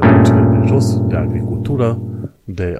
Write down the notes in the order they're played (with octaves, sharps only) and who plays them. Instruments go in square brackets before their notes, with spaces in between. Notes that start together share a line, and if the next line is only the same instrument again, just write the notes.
[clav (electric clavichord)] G2 A#2 A3 C#4 G#4